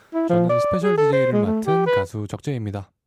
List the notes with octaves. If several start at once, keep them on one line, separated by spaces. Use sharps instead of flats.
E4
F3
D5
G#4
A4
C5
G#3
A3
G4
B4